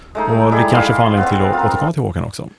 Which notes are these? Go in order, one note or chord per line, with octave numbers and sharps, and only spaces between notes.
G#3 A3 D#4
G3 E4 G#4 D#5
F4 F5
B3 C4
F4 A#4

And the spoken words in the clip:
Och vi kanske får anledning till att återkomma till Håkan också.